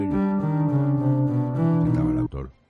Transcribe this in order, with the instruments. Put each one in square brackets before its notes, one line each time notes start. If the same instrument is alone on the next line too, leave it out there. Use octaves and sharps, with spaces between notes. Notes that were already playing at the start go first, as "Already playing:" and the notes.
Already playing: [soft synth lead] D4
[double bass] G3
D#3
C#3
C3
B2
E3
[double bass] B2 [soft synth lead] D#4